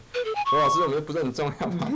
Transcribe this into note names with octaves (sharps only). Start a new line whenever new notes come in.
B4
A4
G#5
C#6